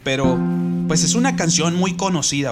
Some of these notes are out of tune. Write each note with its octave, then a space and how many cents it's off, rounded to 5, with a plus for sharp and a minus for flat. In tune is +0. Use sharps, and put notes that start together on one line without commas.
F3 +0 C4 -25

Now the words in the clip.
pero pues es una canción muy conocida.